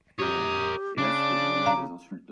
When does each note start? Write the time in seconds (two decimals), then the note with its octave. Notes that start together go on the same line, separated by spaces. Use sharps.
0.19 G4 A#4 C#5 D#6
0.98 C#3 D4 D6
1.66 F5 A#5